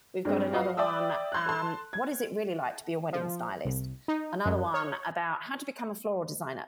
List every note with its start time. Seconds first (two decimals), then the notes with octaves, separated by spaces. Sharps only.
0.25 G2 G#3 C4
0.52 F4 F#4 B4 D#5 F5
0.77 D5 E5 G5 D#6 E6
1.32 C6 F#6
1.46 A4 A5 C6
1.93 G#6
3.13 F3
3.65 C2
4.08 D#4
4.45 F#2
4.74 C#5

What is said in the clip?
We've got another one, um, What is it really like to be a wedding stylist? Another one about how to become a floral designer.